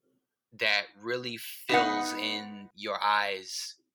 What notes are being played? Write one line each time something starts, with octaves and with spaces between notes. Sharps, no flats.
B3 D#4 F#5